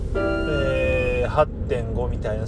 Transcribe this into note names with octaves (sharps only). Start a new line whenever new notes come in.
E4 G4 D5 F6
D#7